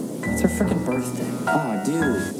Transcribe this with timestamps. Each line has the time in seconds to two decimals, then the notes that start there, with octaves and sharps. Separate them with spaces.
0.23 D#1 A#2 B6
0.64 B1 F2
0.92 B2 D7
1.47 E5 F#5 A#5 F6
2.00 E2 G2 G#6